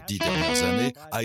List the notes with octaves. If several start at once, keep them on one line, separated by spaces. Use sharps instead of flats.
E4
F#3
D#3
E4
B3